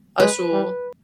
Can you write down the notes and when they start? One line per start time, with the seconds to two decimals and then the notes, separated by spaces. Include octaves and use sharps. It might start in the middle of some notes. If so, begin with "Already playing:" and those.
0.19 G#3 B4
0.52 G3